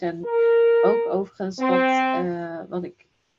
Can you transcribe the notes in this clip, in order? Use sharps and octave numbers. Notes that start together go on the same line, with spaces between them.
A#4
C4